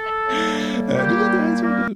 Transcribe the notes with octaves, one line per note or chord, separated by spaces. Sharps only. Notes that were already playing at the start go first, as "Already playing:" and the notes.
Already playing: A4
A2 G3 A#3
A#2 G3 A#3 G4
A#2 G3 A#3